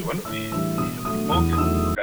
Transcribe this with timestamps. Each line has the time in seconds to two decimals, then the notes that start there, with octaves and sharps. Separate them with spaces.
0.25 A2 E6
0.51 E3 G3 E6
0.78 B2 D#6
1.05 F#3 A3 D#6
1.31 E2 D#6
1.53 D#6
1.58 D#3 F#3 A3 E6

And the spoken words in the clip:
bueno, y yo mismo, que lo que